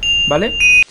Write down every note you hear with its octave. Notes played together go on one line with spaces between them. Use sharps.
F7
D#7